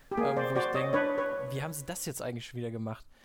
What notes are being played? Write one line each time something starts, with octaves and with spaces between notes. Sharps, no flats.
G4
A#3 G#4
C5 D5
F#4 C5 D5
C#5 D#5
D4 B4 C#5
B4 C#5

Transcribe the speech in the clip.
ähm, wo ich denke, wie haben sie das jetzt eigentlich schon wieder gemacht?